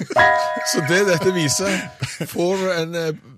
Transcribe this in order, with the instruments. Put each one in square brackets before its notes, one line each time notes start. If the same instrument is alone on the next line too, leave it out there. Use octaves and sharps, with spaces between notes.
[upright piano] D#5 F5 F#5 B5 G#6 A#6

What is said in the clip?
Så det dette viser, får en eh,